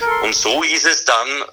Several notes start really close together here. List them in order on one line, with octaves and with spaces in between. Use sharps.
A#4 A4 C6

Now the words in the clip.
Und so ist es dann